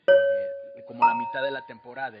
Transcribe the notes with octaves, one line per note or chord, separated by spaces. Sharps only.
C#5
A#5